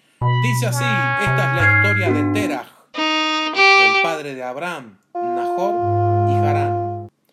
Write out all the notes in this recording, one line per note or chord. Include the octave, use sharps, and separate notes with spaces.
B2 B5
C#4
C3
G#2 F6 G#6 C7
B3 D4 F#4
D#4
G4
F4
G#2